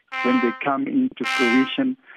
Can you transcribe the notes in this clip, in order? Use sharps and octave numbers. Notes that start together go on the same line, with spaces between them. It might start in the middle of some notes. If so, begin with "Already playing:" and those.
C4
C4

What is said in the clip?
When they come into fruition,